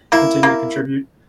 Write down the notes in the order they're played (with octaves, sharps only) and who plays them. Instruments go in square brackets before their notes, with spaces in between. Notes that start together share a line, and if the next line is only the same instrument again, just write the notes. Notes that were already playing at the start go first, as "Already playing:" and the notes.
[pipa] A#3 [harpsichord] E4
[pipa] A#3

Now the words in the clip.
continue to contribute.